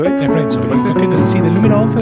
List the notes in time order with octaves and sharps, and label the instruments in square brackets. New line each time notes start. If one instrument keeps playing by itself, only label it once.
[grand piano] C#4
A3
B2
B3
F#3
A2
F3
C#3